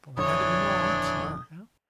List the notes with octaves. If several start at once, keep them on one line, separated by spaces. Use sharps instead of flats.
D#1 F2 D3 E3 D4 C#5 D#6